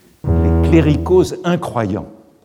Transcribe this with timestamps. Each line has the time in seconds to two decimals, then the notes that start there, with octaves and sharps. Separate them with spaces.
0.25 E2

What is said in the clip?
les cléricos incroyants,